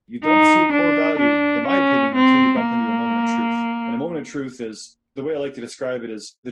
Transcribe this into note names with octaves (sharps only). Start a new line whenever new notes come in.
D#4
D4
D4
C#4
C4
A#3